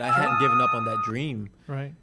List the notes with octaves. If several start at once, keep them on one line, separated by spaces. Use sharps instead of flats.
G#5
E6
F5
A5
D#6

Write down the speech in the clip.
I hadn't given up on that dream, Right.